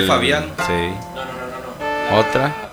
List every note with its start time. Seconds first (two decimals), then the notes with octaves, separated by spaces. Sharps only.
0.58 F3 F5 A5
1.81 D4 A4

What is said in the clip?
el. Fabián. Sí. No, no, no, no. no. La- ¿Otra?